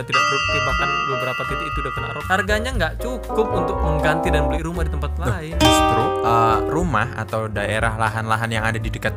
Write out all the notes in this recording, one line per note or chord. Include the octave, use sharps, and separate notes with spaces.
D6 D#6 F6 B6 E7 F7
D3 B3
B4
C4 A#4 C#5
D5 G#5
C4 E4 G#5
D4
D#4 G4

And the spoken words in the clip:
tidak produktif bahkan beberapa titik itu udah kena rob harganya nggak cukup untuk mengganti dan beli rumah di tempat lain Justru uh, rumah atau daerah lahan-lahan yang ada di dekat